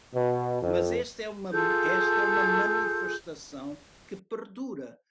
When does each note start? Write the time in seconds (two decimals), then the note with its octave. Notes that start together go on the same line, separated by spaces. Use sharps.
0.14 B2
0.62 F2
1.51 F4 G#4 A4 G6